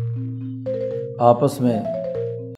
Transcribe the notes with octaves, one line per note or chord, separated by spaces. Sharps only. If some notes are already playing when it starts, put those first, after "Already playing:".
Already playing: A#2
C4
C4
G#3 C5
A#4
C5
C3 A#4
A#2
C#4
F3
F5
E5
F3 C#5
C5
A#2 A#4
C4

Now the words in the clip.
آپس میں